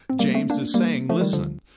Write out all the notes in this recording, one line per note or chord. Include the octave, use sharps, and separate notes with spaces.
C4
G3 A#3
A3 C4
A#3 D4
G3 A#3
F3 A3
D#3 G3
D3 F3